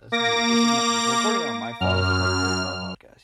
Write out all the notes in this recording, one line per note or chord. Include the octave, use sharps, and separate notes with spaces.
A#3 D6 A#6
F#2 F6